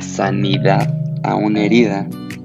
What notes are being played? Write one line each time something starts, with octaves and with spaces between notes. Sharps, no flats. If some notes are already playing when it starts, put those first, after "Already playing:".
C3
C3
C#3
D#3
D#3
F3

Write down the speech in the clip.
sanidad a una herida